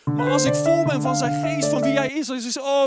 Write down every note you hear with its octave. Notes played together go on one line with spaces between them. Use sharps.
D3
B4
C5
D3 D5
E5
D3
F5
D3 F5
E5
A3 D5
E5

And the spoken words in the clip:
Maar als ik vol ben van zijn geest, van wie hij is, dan is oh